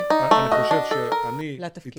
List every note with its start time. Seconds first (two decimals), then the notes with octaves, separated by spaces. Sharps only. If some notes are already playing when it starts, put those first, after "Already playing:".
Already playing: D5
0.10 D#4
0.31 A3
0.52 F#4 D#5
0.71 D4
0.91 A4
1.12 A#4